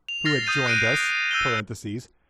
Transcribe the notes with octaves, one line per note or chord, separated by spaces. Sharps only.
F7
F6 A6 A#6 C7
D#6 G6 D#7
F#6 G6 C7 D7 D#7
E6 G6 D#7 G7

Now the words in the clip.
who had joined us. Parentheses